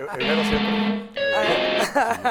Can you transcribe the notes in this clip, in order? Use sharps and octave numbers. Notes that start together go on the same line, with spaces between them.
G#3 A3 A#4
C#5
F4 F#4 G#4 A4 C5 D#5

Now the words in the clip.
Eu, eu ganho sempre dele. Ah,